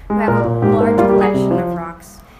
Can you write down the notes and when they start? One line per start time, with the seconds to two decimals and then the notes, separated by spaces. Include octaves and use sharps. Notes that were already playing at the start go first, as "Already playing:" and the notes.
0.10 G#3
0.28 A#2 A#4
0.44 A#2
0.62 G#2 G4
0.81 A#3
0.98 G3 F4
1.09 G4
1.16 G3
1.21 G#4
1.34 C3
1.51 F3